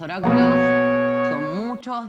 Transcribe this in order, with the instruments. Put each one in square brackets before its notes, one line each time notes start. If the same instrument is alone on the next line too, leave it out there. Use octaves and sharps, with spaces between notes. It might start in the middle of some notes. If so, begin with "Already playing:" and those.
[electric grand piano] B2 G#4 F#5 [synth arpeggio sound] F3 A#3 B3 [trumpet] C#5